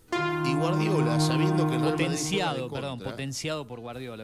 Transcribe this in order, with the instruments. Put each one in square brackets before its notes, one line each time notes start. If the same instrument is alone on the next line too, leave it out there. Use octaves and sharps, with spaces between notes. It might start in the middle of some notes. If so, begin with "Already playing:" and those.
[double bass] D#3 [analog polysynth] F4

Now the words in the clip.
y Guardiola, sabiendo que el Real Madrid juega de Potenciado, perdón, contra- potenciado por Guardiola,